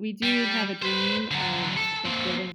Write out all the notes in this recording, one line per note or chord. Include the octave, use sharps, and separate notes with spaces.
G3
B4 C5
D3 F#3
A4
A#3 C4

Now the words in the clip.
we do have a dream of of building